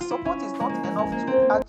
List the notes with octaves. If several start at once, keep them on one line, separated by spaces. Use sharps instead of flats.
F4
E4
C#4
G#3
A#3
G#3
G#3
A#3
C4
A#3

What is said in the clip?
support is not enough to add